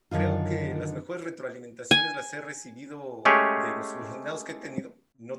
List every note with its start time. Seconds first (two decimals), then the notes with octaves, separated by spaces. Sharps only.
0.11 F#2 D3 D#3 F4
1.91 G#5
3.25 G#3 A3 C#4 G4 G#4 C#5